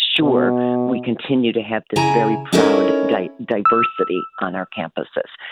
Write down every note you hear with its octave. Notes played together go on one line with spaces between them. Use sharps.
B2
C#3 E4 G#5 A#5
C#4 D#4 E4 A4 A#4 C#5
E6